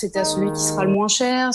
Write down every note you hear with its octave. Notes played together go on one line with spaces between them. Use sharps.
D#2 D#3 G#3 D#4